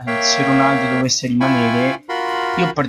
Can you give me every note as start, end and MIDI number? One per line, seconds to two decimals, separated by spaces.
0.07 1.01 58
0.07 1.01 73
0.07 1.01 76
0.07 1.01 77
0.07 1.01 79
1.41 1.95 64
1.41 1.95 65
1.41 1.95 79
1.41 1.95 80
1.41 1.95 83
1.41 1.95 85
2.09 2.70 65
2.09 2.70 66
2.09 2.70 70
2.09 2.70 83
2.09 2.70 84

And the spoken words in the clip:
eh, se Ronaldo dovesse rimanere, io per